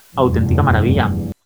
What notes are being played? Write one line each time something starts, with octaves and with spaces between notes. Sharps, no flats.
F1 E2 G2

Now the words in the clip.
auténtica maravilla.